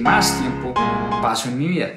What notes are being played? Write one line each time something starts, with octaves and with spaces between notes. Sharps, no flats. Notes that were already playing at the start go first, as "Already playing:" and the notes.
C#2 C#3 F3 G#3 F#5 A#5
C2 A#2 G#3 G#5 C6
G#5 C6